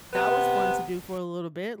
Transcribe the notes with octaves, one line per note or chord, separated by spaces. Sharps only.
C3 B3